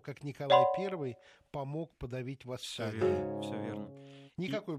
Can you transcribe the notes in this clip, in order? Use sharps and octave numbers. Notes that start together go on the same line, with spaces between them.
C#5 D5 F#5 B5 C6
G#2 C#3 F#4 C#5